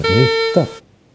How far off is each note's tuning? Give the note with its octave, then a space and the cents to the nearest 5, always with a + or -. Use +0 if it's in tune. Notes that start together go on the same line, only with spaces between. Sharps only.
A4 +45